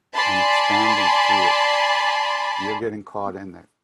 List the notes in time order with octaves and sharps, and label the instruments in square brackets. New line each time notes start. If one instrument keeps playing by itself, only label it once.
[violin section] D5 G#5 A5 B5 C6